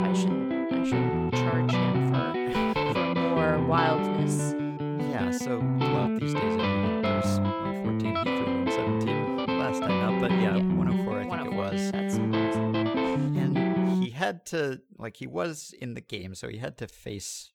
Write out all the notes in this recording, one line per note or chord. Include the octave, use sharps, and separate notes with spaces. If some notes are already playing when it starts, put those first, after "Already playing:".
Already playing: F#3 G4 B4
G3
C4
E4
C4
B2 F#4 A4
E2
B2 A4 C5
B2
E5
F#3 B4 D5
C3 F#4
B3 E4
B3 F#4
A3 G4 B4
D3 A4 C5
C5
C4 B4 D5
C4 B4 D5
E2 G4 B4
C3
G4
D4 F#4 A4
G3
D3
D4
D3
D3
B3
B3
B3
C3
D3 F#4 A4
A3
D3
A4 C5
A3
C5
G2 B4 D5
A3
G2 C5 E5
G2
E4
G3
A2
E4
E5
C4 B4 D5
C4
E4 A4 C5
A2
D3 G4 B4
C4
D5
C4 A4 C5
C4
E5
F#3 B4 D5
C4 G4 B4
F#3 G4 B4
F#3
E2
G3
B3
B3
G3
G3
G3
A2
E4 A4 C5
A2
E4 C5
D5
C4 A4 C5
D3
F#3
F#3 E4 G4
F#3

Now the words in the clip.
I shouldn't. I shouldn't charge him for for more wildness. Yeah, so well, these days everyone throws 114. He threw 117 last time out, but yeah, Yeah. 104 I think it was. That's more reasonable. And he had to like he was in the game, so he had to face